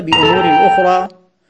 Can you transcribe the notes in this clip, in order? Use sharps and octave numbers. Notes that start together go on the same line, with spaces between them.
A#5
A4
G5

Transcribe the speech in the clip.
بأمور أخرى